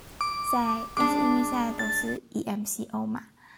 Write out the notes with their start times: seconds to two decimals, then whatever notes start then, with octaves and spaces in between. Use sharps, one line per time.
0.21 D6
0.97 G#3 D4 D6
1.79 A6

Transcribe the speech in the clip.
在但是因为现在都是 EMCO 嘛，